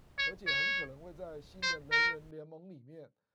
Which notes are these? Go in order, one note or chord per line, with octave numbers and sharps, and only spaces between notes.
C#5
C#5
C5
A#4